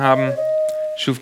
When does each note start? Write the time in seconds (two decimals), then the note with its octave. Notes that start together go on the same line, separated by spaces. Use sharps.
0.04 E5
0.15 D#5
0.26 C#5
0.37 D#5